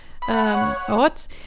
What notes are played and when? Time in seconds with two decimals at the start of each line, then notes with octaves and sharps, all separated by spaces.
0.22 B5
0.33 F#5
0.44 F#5
0.54 C#5